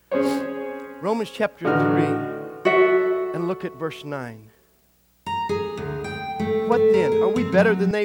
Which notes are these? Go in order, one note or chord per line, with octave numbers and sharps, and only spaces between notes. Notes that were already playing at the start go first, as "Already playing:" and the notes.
C#4 G#4 C5 C#5
A2 D3 E3 D#4 F#4 F6
F#4 A4 E5
A#5
G#4
D2
G5
A3
A3
A#4
G#4
C4
F#3